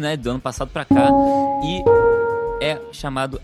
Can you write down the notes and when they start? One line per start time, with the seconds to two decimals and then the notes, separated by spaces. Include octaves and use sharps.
0.91 C#4
1.86 A#4